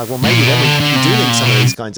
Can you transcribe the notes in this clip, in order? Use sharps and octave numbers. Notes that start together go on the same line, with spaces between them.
A2
A#2
B2
D3
D3
C3
B2
A#2
B2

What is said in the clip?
like, well, maybe then we, we do need some of these kinds